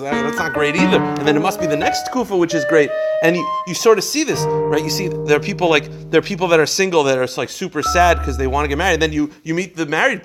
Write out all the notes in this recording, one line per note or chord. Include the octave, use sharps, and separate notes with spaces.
A#3
F#6
D4
F#3
D3
G#3
D#4
F#5
D5
D#5
C6
G1 D#3 A#3 G4 A#5
D2 E6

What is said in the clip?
that, that's not great either. And then it must be the next tkufa which is great. And you, you sort of see this right? You see there are people like there are people that are single that are like super sad because they want to get married and then you you meet the married